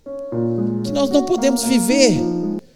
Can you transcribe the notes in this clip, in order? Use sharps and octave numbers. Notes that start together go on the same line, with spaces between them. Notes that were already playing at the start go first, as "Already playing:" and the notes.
C#4
A#2
G#3
C#4
F#4
A#3
A#3
D#4
F3
G#3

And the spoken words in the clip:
Que nós não podemos viver